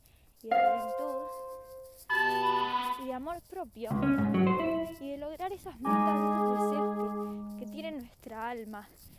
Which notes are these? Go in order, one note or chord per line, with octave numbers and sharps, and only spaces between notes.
C5 F5
B2 B3 F#4 G4 A5 B5
C#2
C#4
G#2
F#3
C5
E4
G#3 D#4 G#4 G#5 D6